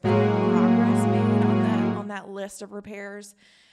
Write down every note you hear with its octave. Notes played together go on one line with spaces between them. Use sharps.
A2 F#3 G#3 A#3 F#4 G#4